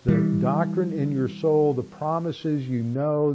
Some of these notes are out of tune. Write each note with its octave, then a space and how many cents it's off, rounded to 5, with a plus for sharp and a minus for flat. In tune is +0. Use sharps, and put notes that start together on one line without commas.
E3 -25 G3 +0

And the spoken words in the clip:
the doctrine in your soul, the promises you know